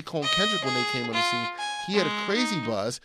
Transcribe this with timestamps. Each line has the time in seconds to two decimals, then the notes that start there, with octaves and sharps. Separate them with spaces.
0.23 D#5
0.64 G#4
1.13 F4
1.59 G#5
1.93 G#3
2.35 D#4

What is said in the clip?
Cole and Kendrick when they came on the scene. He had a crazy buzz.